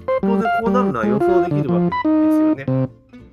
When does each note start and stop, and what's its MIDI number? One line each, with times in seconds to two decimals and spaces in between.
0.08 0.18 72
0.23 0.41 55
0.45 0.60 77
0.66 0.90 55
1.03 1.18 56
1.21 1.47 65
1.51 1.62 50
1.69 1.88 53
1.92 2.01 83
2.05 2.53 63
2.68 2.85 48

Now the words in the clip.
当然こうなるのは予想できるわけですよね。